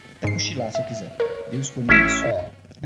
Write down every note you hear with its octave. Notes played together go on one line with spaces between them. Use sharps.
G#2 C7
E5
A#4 C#5
A1 A3 C#4 E4